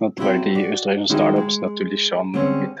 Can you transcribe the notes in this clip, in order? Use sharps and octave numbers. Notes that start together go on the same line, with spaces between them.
F#3 C4 D#4 E4 F#4 G4
F#4 D5
D#3 G#3 D#4 E4 F#4 G#4
G#3
D3 G3 G#3 C4 C#4